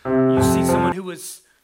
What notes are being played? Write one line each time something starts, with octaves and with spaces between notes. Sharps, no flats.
C3
F2
F3